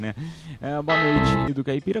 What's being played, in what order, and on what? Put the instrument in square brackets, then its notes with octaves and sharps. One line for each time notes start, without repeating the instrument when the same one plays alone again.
[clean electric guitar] G#4 A4 E5
[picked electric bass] C2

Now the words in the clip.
né? É, boa noite, Edu Caipira.